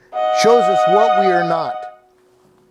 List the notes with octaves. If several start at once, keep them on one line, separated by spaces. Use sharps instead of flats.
D#5 F#5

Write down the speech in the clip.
Shows us what we are not.